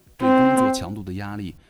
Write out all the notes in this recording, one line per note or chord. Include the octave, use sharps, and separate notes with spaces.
C4